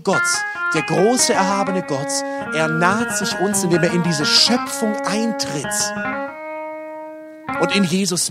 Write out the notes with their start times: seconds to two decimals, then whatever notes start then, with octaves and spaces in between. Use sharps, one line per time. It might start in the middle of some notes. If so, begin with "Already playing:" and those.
0.13 F4
0.34 G#4
0.55 F4
0.76 G#4
0.98 G4
1.19 D#4
1.34 C#4
1.51 C4
1.67 C#4
1.83 C#4
2.41 G#3
2.46 A#3
3.00 A#3
3.10 G#3
3.22 A#3
3.31 G#3
3.53 G3
3.73 G#3
3.89 A#3
4.05 G#3
4.21 A#3
4.37 D#4
4.47 C#4
4.56 C4
4.66 C#4
5.64 G#3
5.80 G#3
5.96 G#3
6.05 C4
6.12 C#4
6.28 D#4
7.49 C4
7.55 C#4
7.71 C#4